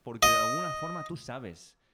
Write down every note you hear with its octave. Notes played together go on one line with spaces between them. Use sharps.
D#5